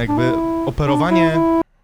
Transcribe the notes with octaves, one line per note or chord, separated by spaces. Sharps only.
D4
E4
D4
E4
E4